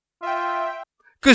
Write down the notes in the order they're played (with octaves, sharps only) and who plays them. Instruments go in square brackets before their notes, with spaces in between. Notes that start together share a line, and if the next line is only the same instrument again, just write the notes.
[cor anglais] F4 [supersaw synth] E5 G5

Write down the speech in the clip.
Que